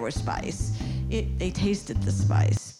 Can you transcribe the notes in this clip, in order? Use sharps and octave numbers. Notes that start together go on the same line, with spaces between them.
A2
G2
A2
C2
C4
D2
G2
G#2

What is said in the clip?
was spice. It, they tasted the spice,